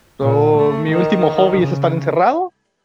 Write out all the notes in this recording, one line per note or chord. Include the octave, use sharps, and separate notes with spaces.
A#2
A3
D#3
C#3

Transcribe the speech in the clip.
mi último hobby es estar encerrado